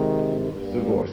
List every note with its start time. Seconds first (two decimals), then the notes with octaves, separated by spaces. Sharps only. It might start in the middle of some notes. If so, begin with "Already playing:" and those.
Already playing: C3 D#3 G#3
0.51 G2 G3 A#3